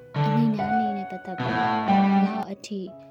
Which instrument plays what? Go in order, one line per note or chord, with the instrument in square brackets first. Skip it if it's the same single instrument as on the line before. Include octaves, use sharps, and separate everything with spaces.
[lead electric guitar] D3
[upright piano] F#5
[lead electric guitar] B2
[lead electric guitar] A2 [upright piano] F#5
[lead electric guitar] G3 [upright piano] G5